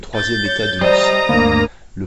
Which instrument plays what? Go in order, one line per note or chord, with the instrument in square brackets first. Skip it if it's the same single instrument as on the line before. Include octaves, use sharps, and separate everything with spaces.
[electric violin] G6 A6
[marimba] C#5
[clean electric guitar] G3 D#5 [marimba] C5 D5 [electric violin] A#5 D#6
[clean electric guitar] D2 [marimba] G2 [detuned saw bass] A#3